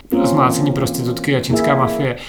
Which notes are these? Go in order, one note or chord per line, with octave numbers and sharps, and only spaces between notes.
A#3 C4 C#4 F4 A#4
E3
A#3 E4 G#4 E5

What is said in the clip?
zmlácení prostitutky a čínská mafie.